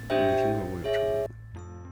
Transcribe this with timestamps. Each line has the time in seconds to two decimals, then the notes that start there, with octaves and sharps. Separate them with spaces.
0.10 D4 G4 C5 E5 G5
0.84 G#4 C#5 E5